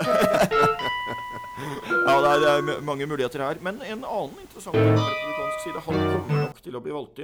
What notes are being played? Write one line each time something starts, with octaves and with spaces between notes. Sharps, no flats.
D#5 E5
A4 F5 E6 A#6 F7
B5
F4 B4 F6
C#6 F#6 G6
A2 D#3 A3 C4 D4 D#4
D#5 B5 D6 D#6
F#2 D#3 F#4 D5
D3 B3 E7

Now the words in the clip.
ja, det er, det er, mange muligheter her. Men en annen interessant ting på republikansk side Han kommer nok til å bli valgt